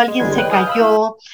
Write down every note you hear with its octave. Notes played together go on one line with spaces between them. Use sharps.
G#3
G#1 D3 E3 G3 G#3 G#6
B4 C#5 D#5 G5
G#5 D#6 F6 G6
F5 B5 E6
E4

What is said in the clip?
alguien se cayó